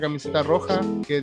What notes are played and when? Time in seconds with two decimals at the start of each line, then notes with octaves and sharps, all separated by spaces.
0.24 F#2 A4
0.47 G#4 B4
0.70 E3 G#3 B3 A4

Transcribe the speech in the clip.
camiseta roja que